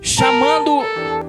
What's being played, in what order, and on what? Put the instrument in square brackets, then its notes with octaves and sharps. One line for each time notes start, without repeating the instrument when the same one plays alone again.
[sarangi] A#4 [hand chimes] A5
[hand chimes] A5
[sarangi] A4